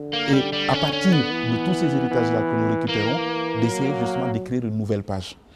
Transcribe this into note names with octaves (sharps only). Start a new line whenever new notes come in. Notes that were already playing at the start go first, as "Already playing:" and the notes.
Already playing: D3
A#3
G3
G3
C#4
C#4
B3
E3
E3
E3 A#3
F#3